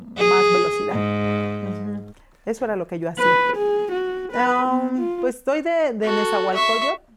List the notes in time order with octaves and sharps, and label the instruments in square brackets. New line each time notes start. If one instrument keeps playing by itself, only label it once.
[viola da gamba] G#4
G#2
[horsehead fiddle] B4
G#4
F#4
B4
B3
F4
[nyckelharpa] F#4 A4
E5 C#6